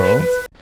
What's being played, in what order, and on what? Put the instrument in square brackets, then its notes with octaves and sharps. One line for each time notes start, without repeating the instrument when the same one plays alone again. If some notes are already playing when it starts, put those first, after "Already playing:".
Already playing: [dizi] B4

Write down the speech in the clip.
meistens.